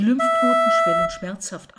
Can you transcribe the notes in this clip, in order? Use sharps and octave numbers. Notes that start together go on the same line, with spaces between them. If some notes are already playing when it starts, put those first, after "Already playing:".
E5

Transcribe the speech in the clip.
Lymphknoten schwellen schmerzhaft